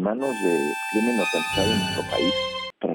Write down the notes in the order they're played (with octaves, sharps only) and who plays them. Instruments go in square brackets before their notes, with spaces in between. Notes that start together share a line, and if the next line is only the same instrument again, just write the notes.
[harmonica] G5 A5
[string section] D#6
G#1 F#2 F#6
C5 C6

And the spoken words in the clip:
manos de crimen organizado en nuestro país para